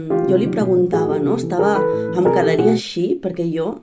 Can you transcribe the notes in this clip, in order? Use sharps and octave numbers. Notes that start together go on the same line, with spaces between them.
E3 F4 G4
C3
D#3 F#3
B2
F#3
A2 F#4 G#4
F3 G4 A4
C3
E3
C#3 G#4 A#4
E3 A4 B4
A2
E3
C3 G#4 A#4
E3 G4 A4
B2 F#4 G#4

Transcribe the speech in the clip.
jo li preguntava, no? Estava, em quedaria així perquè jo